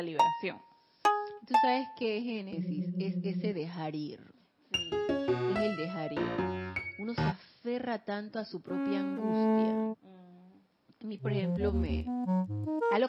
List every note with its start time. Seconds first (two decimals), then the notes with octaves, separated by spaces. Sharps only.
0.19 A#5
1.05 G#4
1.54 A5
2.53 F3 F#3
4.74 F7
4.92 G#4
5.09 C#4
5.28 B2
5.56 E5
6.17 A#1
6.38 F#2
6.76 C#7
7.18 D#2
8.70 C#4
9.20 A3
11.21 C3
11.41 F3
11.59 E2
11.71 D#2
11.88 D#2
12.05 B3
12.26 F#3
12.48 G#2
12.66 D#4
12.81 A#4